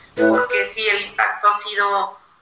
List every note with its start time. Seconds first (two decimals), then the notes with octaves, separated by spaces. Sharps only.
0.17 A2 B4
0.33 B4
0.49 B4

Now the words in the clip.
Porque sí el impacto ha sido